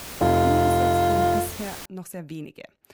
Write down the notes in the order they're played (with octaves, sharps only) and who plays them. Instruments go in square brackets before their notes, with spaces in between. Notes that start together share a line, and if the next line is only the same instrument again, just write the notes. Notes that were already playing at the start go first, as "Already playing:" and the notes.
[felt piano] F1 [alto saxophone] F4